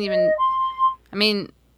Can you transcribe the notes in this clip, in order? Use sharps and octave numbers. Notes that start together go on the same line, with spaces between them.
D#5
C6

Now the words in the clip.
even. I mean,